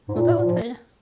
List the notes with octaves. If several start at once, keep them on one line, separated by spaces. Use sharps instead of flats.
G#2
A#2
A#2
F3